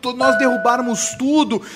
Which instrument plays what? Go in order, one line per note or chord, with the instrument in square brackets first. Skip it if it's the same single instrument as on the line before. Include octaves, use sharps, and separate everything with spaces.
[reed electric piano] E5 F#6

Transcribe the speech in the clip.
nós derrubarmos tudo.